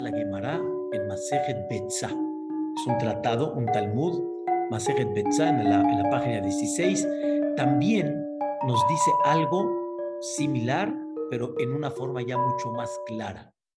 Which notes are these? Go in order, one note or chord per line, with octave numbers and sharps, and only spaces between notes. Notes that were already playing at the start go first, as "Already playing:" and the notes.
Already playing: D4 F#5
D5
F#4
D5
D5 F#5
F#4
D#4
D#4
A#5
D5 G#5
A#4
G#4 F#5
F4
F4 F#5
G#4 G#5
D4 G#5
F#5
D4 F5
G#5
D5 G#5
D4
D4 D#5
D5
D4 D5
D#5
D4 F#5
D5
D5 G#5
A#5
B5
D5 A#5
B5
D5 B5
F4
D5
D#4
D#4
A#4
A#4
F#4
D5 B5
D5